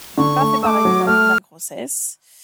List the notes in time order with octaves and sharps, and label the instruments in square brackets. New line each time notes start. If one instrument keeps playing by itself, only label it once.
[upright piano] D3 [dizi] C#6
[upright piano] A3
[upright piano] A3 [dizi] D6 E6
[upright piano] F#3
[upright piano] A3 [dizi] F6